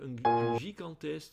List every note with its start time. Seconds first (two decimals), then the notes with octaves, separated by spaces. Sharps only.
0.25 A#2 G#5